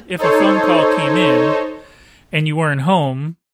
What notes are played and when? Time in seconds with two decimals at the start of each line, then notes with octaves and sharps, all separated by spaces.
0.18 D#4 A4 C5 C#5